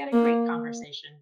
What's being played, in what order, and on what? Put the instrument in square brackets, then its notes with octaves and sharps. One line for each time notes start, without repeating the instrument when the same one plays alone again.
[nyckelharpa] A#3